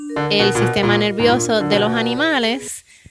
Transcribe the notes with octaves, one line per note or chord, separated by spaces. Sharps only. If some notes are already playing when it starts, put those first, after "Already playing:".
Already playing: D4
A#4
D3
A#4
B2 A#4
A#2 F#5
B2
D#5
A#2 F4
F4
A#4
G#2
A#2 D4
F4
D3 D5
B2 F4
B4
B4
G#4
G#4
B3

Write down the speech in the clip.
el sistema nervioso de los animales,